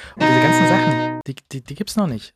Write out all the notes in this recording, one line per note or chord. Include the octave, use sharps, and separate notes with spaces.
B2 D#4